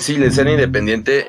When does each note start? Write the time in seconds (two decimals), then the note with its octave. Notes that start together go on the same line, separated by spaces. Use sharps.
0.23 F1 C3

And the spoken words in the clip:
sí, la escena independiente